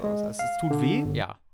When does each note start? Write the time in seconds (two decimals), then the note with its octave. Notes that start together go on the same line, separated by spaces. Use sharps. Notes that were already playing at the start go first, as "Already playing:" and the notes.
0.04 G#3
0.39 F5
0.70 D3
1.05 G1